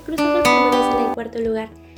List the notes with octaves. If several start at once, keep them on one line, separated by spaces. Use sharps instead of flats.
D4
B3
G4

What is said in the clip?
Cruz Azul permanece en el cuarto lugar.